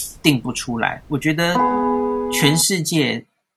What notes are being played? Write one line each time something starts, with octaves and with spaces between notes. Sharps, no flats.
B3 G#4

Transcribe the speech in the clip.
定不出来。我觉得全世界